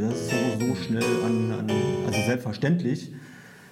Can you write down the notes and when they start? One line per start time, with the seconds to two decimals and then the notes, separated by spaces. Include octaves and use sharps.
0.11 E2
0.29 D#3 F3 A3 A4 E5 A#5
0.60 A#4
1.01 A#3 F#4 B4 C#5 D#6
1.69 F#2 C#3 G3
2.12 C3 D#5 G5